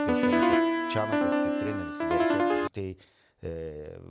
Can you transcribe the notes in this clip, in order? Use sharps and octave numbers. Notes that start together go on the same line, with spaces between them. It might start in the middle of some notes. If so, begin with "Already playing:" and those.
Already playing: D4
B3
B3
E4
F4
E4
D4
C4
D4
E4
F4
E4
D4
F4
G#4